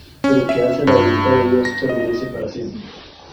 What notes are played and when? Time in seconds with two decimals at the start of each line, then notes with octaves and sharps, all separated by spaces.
0.24 C#4
0.49 E5
0.87 G2
1.65 A#6
1.89 D#5